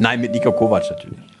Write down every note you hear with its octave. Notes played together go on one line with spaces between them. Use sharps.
D5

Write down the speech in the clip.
Nein, mit Nico Kovac natürlich.